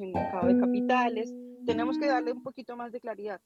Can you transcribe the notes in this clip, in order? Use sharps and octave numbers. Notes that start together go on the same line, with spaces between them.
D#5 E5 G5 A5
B3
D#4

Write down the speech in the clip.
en mercado de capitales? Tenemos que darle un poquito más de claridad.